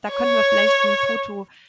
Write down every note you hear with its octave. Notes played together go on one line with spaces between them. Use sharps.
C#5